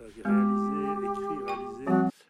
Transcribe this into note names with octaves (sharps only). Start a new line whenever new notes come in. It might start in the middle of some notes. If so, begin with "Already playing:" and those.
G#3 B3 G4
G5 C#6
F3 G3 C4 F#4